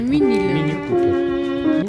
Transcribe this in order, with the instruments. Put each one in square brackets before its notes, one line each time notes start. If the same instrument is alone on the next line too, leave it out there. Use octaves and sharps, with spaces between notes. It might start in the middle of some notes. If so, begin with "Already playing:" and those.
[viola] D4 [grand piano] G4
[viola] C#4 [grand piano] F4
[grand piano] D#4